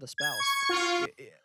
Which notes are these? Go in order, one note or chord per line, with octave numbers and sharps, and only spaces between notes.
G#6
C#6
F4